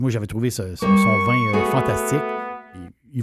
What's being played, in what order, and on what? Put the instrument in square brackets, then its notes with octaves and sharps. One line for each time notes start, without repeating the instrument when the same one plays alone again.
[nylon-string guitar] G3 A#3 [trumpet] C#6
[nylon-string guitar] A3 F#4 G#4 [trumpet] B3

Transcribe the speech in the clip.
moi, j'avais trouvé son, vin euh, fantastique. Il